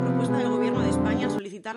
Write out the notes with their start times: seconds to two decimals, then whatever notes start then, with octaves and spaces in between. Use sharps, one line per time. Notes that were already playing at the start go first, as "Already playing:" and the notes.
Already playing: C3 F3 B3
0.26 B2 G#3 B3
0.73 F2 D3 G3 C4
1.21 D3 G#3 B3